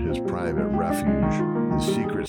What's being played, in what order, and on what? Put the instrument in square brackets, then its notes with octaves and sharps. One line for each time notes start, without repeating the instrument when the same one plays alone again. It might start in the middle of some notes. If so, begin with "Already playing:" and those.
Already playing: [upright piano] A#2
C4
G3
A#2
G#3
G4
D4
G#3
D#3
F4
A#3
D#3
G3
G#4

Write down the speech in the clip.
his private refuge, his secret